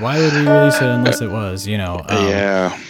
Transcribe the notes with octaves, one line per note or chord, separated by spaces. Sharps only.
D4 D#5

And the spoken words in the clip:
Why would we release it unless it was?" You know, um, yeah.